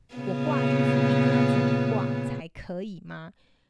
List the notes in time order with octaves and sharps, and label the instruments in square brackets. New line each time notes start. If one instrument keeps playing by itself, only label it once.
[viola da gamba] A#2 C#3 B3